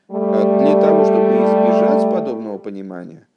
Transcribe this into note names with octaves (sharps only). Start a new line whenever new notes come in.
G3 A3